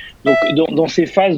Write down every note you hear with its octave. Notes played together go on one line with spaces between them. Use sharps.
E5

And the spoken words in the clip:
Donc, dans, dans ces phases